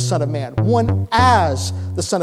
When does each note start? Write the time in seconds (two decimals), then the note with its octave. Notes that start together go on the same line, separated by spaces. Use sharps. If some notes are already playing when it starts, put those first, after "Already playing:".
Already playing: B2
0.28 A#2
0.58 A2
0.73 G#2
0.88 G2
1.19 F#2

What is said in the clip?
Son of Man, one as the Son